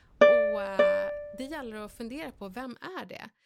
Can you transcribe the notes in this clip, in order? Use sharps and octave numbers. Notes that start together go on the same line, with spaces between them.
D5
D5